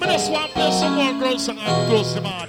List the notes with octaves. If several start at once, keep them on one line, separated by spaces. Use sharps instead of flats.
G2 D3 G#3
C5
F#3 A#3 C4 D#4 A4
A3 C#4 E4 C#5
E2 B2 F4 F#4 C6 C#6